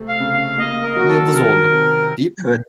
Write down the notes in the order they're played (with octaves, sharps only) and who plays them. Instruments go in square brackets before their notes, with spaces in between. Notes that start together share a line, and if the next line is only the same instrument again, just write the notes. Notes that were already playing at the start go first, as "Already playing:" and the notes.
Already playing: [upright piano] C3 A3
[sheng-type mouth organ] F5
[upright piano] C#3
[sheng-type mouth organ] F5
[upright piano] A#3 [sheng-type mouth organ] D#5
[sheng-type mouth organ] A#4
[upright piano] F#3 [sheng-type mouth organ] F#4
[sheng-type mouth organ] A4
[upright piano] D#3 [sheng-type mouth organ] A#4
[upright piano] C3